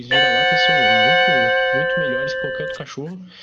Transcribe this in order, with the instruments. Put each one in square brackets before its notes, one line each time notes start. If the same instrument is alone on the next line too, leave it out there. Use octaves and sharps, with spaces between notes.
[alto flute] C5 [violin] F#5 [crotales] A6 F#7